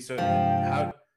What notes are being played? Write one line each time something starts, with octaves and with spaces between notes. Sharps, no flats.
G2 C3 F3 G#3 F5 G5